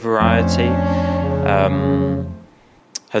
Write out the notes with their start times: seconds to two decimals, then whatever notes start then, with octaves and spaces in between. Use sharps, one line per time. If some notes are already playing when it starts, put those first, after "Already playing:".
0.20 F2 A3 C#4 D4 C5
1.23 C#3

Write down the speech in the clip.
variety. Um, her